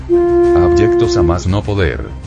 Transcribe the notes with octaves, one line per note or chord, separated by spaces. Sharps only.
F4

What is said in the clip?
Abyectos a más no poder.